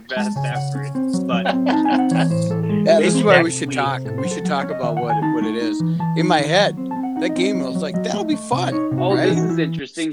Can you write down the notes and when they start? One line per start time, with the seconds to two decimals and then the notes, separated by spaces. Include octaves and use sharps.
0.16 G#3 A5
0.36 C#3 G#5
0.55 C#3 F#5
0.75 C#4
0.95 C4
1.14 F#3
1.33 F#3
1.53 C4
1.72 D#4 A5
1.85 G#5
1.92 C4
1.98 F#5
2.11 E3 C#5
2.30 A2 C5
2.50 E3 A4
2.63 A4
2.69 G#3
2.88 G#3 F#4
3.02 G#4
3.09 E3
3.15 C5
3.28 C3 A4
3.47 C3
3.66 C3
3.86 C3
4.05 A2 A4
4.18 C5
4.25 F#3
4.31 A4
4.45 F#3
4.57 C#5
4.63 C#4
4.71 D#5
4.83 D#3 E5
4.97 F#5
5.03 D#3
5.10 G#5
5.22 D#4 A5
5.41 A3
5.61 D#4
5.80 E3
5.99 E3 A5
6.19 D#4
6.39 D#3
6.59 F#3
6.77 C4
6.91 A5
6.96 C4
7.03 F#5
7.16 D#4 F#5
7.29 D#5
7.36 C4
7.43 D#5
7.55 F#3
7.75 F#3
7.94 F#3 D#5
8.13 A3
8.33 A3
8.52 C3
8.72 D#4 C#5
8.91 C3
8.98 F#4
9.10 D#4 F#4
9.23 G#4
9.30 E3
9.36 F#4
9.49 E3 E4